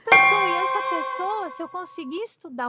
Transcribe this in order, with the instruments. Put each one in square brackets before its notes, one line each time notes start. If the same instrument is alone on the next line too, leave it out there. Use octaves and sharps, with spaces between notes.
[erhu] C5 [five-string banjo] G5 [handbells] C#6 [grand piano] C7 D7